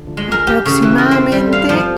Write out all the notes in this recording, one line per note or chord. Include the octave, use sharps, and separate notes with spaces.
G#3
A#4
G4
C#3
E3
A#4
C4
G3
F5
F3